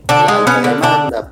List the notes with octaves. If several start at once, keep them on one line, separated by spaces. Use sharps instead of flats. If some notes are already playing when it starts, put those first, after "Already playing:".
D3 D4
G#3
B3 C#4
D3
D3 D4